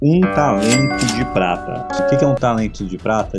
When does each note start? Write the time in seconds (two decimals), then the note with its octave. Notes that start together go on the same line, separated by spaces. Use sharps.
0.22 G2
0.90 F#4
1.90 C#4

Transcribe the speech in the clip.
um talento de prata. O que que é um talento de prata?